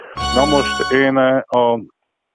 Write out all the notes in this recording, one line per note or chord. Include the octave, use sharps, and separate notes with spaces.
C#2 F#5 C#6 F#6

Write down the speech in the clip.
Na most én a,